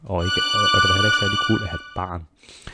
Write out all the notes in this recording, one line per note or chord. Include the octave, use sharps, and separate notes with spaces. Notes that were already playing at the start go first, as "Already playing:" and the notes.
D6 F#6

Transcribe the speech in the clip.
og, ikke, og, og det var heller ikke særlig cool at have et barn.